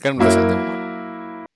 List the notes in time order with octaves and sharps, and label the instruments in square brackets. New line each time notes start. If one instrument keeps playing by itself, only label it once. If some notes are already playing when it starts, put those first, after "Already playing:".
[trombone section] F#2 [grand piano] F#3 A#3 E4